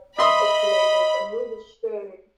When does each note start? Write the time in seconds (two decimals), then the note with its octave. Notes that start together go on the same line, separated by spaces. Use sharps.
0.19 D#5 E5 B5 C6 D#6